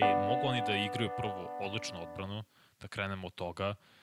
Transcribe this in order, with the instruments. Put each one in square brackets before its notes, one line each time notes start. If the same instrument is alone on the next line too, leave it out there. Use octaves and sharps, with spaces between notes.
[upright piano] B3 D4 [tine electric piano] F#5